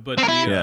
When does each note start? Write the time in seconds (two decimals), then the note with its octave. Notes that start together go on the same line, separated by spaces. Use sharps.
0.18 C4
0.23 A#4
0.28 E4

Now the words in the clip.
But the Yeah.